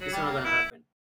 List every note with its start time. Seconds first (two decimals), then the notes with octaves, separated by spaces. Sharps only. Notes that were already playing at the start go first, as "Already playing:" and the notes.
0.01 F#3
0.13 G3
0.25 A#3
0.44 E4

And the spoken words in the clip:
It's not going to happen.